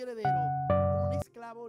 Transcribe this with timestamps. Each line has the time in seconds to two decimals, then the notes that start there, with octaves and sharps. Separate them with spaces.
0.25 C#3 F#5
0.69 F#2 D5